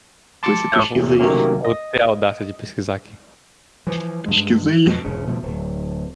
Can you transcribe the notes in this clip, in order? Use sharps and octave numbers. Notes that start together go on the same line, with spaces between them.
A5 C6 D6 A6 C#7
E2 C3
C3 D#3 F#3 A3 A#3 C#4
D#5
E3 F3
G2 G#3
F2 B2
E1 G#2 C#3
B2 F3 A3
D1